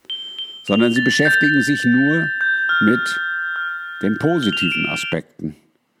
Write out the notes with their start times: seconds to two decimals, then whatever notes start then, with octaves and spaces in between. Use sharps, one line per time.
0.10 G7
0.39 G7
0.68 F7
0.96 A6
1.14 A6
1.25 G6
2.41 G6
2.69 F6
3.56 F6
4.43 G7
4.53 F7
4.62 E7
4.72 D7